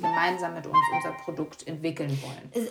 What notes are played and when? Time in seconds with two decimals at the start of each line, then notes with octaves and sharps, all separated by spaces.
0.03 A5
0.12 A#5
0.73 C6
0.81 A#5
0.91 G5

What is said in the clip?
gemeinsam mit uns unser Produkt entwickeln wollen.